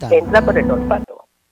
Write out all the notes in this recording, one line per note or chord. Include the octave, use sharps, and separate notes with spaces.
F#1 C2 F2 D#3 A3 B3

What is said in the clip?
Entra por el olfato.